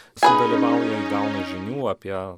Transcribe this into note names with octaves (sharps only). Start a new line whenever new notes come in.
C#4 D#4 G#4 B4 G#5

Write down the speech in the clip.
sudalyvauja, įgauna žinių apie